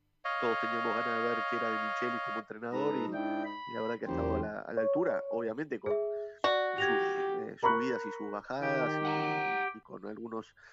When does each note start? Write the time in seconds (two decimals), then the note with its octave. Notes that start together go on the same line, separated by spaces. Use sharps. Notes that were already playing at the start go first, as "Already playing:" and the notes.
0.25 C#5 D#5 F5
2.72 G#2 A4 B4 A#5
3.14 D4 E4 G5
3.45 B5
4.07 F#1 E2 G4 C5
4.77 C#5
5.86 G#4 E5
6.44 F#4 D5
6.78 G4 G#6 A#6 F7
7.63 A#4 A#5 B5 C#6 F#6
8.62 D#3 G4 G5
9.05 F#5 G#5 A#5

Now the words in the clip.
todos teníamos ganas de ver qué era de Micheli como entrenador y, la verdad que ha estado a la, altura, obviamente con sus eh, subidas y sus bajadas y, con algunos